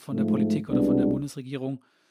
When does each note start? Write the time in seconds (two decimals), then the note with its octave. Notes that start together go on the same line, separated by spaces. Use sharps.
0.11 G#2 F3 A3
0.68 C2 B2 G#3 B3 D4